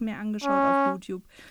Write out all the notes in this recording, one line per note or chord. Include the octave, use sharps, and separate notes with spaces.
C#4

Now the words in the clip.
mir angeschaut auf YouTube.